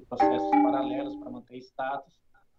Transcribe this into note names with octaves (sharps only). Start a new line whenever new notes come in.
D#4 G4 D5 G5
D4 G#5